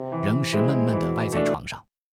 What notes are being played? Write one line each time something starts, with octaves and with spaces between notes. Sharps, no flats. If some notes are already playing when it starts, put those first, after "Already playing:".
Already playing: C3
E3
G#3 C4 E4
B2 E3
A3 D4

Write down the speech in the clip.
仍是闷闷的歪在床上。